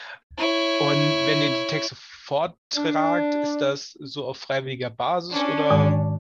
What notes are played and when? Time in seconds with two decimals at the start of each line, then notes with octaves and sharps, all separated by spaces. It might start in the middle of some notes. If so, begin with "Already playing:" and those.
0.38 E4 C#5
2.76 D4
5.31 C#4 D4
5.70 G#2 D#3 G#3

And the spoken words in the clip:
Und wenn ihr die Texte vortragt, ist das so auf freiwilliger Basis oder